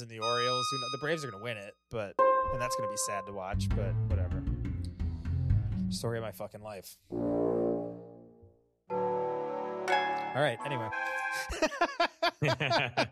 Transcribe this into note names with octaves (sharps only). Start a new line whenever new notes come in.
D#6
C5
G2
A2
F2
C#3
A#1
F2
E2
F1
G#2
F#3
A#1
A2 D3 F#3 F#4 B4 A5
F#4 C#5 G#5 A6 C7 E7
B3 E4 A5 C#6
C5 G5 G#5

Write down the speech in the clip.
and the Orioles. Who know? The Braves are going to win it, but and that's going to be sad to watch. But whatever. Story of my fucking life. All right. Anyway,